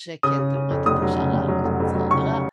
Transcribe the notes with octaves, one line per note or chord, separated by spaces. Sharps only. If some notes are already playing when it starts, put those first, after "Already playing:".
C#3 D#6
C#3
C#3
F2
F1 D#6
F#3
C#3
F1
F#3
F1
F2
F#3
C#3 C#6